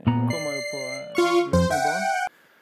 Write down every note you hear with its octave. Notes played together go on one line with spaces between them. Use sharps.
A#2 B3 A#5
D5 C7
F4 F5 C#6
F2 C5
E5 F#5 G5